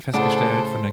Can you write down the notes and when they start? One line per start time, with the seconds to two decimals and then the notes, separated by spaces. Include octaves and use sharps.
0.14 A2 C#3 D4 G#4 A4 C5 F#5